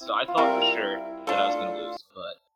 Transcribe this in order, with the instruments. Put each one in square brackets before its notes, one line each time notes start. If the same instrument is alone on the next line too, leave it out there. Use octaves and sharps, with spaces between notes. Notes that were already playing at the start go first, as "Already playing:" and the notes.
Already playing: [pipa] C4 [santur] E4
[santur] F4
[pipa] G3 C4 G4 A#4 [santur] E4
[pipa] A3 D4 A4 [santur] F4